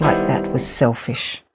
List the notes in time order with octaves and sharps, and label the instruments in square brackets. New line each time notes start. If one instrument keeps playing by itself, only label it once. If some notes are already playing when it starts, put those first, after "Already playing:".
[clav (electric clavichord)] D#3 G3 B3 E4 C5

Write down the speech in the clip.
like that was selfish.